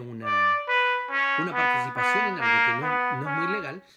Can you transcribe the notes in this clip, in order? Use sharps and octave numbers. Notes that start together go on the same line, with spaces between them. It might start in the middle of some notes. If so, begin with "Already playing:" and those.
D5
B4
C#4
B3
B3
A#3
B3
C#4